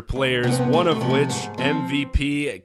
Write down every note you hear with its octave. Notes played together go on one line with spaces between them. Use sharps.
D2
C3 F3 B3 C4
B3
D2 A3
A3
C3 F3
A3
G#2 A3
F3 C4